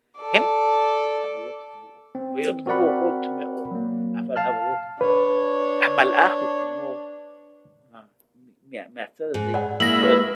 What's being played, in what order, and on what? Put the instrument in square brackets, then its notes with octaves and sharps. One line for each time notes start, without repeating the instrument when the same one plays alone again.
[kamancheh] A4 D5
[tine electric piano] C4
C4 F#4 A#4 D5 F#5 B5
F#3 A#3
F5 A5 F6
[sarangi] D4 [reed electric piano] B4 [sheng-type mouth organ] C#5
[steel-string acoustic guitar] G#2
[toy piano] D5 F#5
[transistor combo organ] G#3 E4 E5 [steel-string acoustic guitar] A#3 [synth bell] A#6 F#7
[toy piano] G4 B4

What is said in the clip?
הם הוויות קבועות, הוויות גבוהות מאוד, אבל הוויות קבועות. המלאך הוא כמו, מה, מהצד הזה אם לדבר על זה